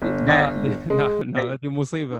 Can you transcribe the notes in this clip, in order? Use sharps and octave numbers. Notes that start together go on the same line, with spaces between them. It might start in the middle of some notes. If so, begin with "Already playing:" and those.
G1
G#3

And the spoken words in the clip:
لا آه نعم نعم هذه مصيبة.